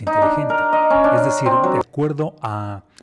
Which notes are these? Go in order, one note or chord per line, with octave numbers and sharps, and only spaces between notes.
D#4
D4
A#4
D#5
C#4
D4
D4
C4
F#3